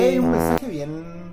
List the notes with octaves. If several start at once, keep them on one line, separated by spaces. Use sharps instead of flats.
E2